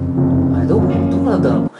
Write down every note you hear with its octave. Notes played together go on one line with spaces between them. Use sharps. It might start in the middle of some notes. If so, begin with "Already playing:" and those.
Already playing: F#1 F2 C3
F#1 F2 C3
G#1 F#2 F3 A#3 C#4
G#1 F#2 F3 A#3 C#4